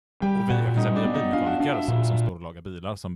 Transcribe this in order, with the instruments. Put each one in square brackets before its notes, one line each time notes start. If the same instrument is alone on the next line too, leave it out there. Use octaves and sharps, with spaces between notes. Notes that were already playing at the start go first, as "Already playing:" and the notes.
[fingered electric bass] G3 [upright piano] G4 G5
[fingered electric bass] A#2 [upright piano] F#4 F#5
[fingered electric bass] G3 [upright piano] D#4 D#5
[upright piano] D4 D5
[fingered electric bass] B3
[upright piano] D#4 D#5
[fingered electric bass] D4 [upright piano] F4 F5
[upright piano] F#4 F#5
[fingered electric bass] D4 [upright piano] F4 F5
[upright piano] E4 E5
[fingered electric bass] A#2